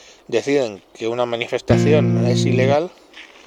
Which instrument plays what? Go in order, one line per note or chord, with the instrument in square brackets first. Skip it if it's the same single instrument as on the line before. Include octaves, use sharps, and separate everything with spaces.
[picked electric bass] A#2 F3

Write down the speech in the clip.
deciden que una manifestación es ilegal,